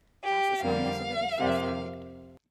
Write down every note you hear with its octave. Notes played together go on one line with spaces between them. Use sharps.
G4
F2 D3 G3 A#3 F5
F2 C3 A#3